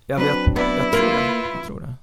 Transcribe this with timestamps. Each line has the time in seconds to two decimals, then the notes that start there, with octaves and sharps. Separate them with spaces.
0.18 F#3 C4 D4 B4
0.56 B3 E4 D5
0.93 A#3 F4 B4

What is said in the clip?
Jag vet, jag tror det. Jag tror det.